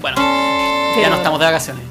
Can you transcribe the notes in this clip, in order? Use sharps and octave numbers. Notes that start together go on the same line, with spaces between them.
C#4 A4 D5 C6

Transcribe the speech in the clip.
bueno, Pero- ya no estamos de vacaciones.